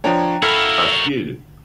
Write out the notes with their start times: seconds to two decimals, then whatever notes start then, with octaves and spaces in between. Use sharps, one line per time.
0.04 F3 D4 C#5 G5 A#5
0.42 E4 F#4 A4 A#4 F5 B5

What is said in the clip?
Castilho,